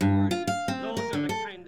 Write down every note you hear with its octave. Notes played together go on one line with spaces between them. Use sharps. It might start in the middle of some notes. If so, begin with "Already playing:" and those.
G2
F4
F5
C4
A#4
D3
A4